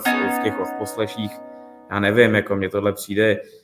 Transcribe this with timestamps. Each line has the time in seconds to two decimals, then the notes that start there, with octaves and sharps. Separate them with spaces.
0.05 B3 C#4 D#4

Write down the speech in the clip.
v, v těch odposleších, já nevím, jako mně tohle přijde,